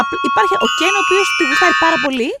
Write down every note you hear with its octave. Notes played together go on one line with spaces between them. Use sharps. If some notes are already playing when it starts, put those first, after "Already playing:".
Already playing: C#6 F6
F7
D#6 F#6 F#7
D#7
E7
D#7
D7
D7
A#6
D#6 G6 A6